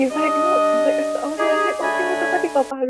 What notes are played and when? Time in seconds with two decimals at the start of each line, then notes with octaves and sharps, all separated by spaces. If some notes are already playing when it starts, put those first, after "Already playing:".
0.11 G3 D4 D#5
1.38 D#4 G4 G#4
1.82 D3 A3 D4 C#5 G#5 B5